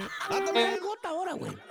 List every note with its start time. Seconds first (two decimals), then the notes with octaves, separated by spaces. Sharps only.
0.26 G4
0.55 A#3